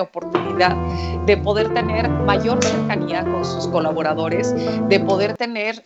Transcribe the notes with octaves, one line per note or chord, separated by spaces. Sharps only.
F3 E4
F4
G2 G4
F4
E2
E2
F3
D3
F3 A4
F4
E2 F4
E4
D3 D4
B3
D3
A3
G2 B3
A3
D3
F3 D4
E4
F2
F4
C3 G4
E4
F3
C4
E3
A2
A2 B3
B3
E3 B3
A3
A2 B3
E3 C4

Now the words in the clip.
oportunidad de poder tener mayor cercanía con sus colaboradores, de poder tener